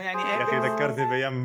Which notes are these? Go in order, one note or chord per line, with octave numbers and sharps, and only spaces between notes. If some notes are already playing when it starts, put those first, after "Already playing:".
G#4 C5
A3
A5